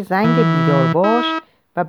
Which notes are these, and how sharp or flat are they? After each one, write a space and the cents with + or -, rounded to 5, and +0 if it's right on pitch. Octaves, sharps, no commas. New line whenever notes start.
E3 -15
E4 -45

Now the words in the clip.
زنگ بیدار باش و